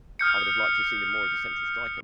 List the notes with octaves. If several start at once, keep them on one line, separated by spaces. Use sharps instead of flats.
D#6 F6 G6 C#7